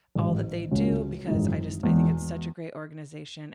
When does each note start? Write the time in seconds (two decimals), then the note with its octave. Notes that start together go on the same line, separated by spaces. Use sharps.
0.15 A1 G#2 D#3
0.71 C#2 C#3 G#3 C#4 F#4
1.27 G#1 F#2 E3 G#3 D#4
1.83 E2 B2 G#3